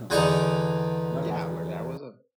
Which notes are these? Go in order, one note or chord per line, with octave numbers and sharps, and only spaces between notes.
E2 D3 D#4 A#5 C#6